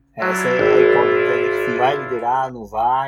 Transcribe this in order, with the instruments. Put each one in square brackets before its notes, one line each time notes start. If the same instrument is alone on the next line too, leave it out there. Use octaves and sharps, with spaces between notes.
[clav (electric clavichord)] F#3 [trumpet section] D4 E4 F4
[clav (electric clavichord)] G#1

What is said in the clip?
Essa é a incógnita ainda que fica. Vai liderar, não vai?